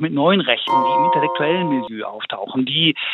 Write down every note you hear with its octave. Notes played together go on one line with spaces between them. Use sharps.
F3 A#5 C6